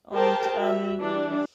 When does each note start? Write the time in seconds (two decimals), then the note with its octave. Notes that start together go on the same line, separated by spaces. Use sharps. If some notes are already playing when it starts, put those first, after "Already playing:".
0.12 G4 G#4 A#4 C5 G5 A5
0.58 F#4 E5
0.99 E3 G3 D4